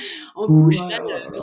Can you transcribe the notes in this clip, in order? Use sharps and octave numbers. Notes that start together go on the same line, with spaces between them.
D#3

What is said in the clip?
en couche, là,